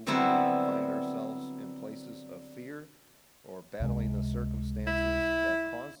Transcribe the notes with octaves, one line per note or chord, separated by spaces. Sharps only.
D3 F#3 G3 B3 C4 E4
C#2 C3 G#3
E4